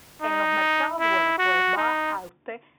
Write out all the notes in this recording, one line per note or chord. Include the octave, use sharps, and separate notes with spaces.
D#4
E4
F#4
D#4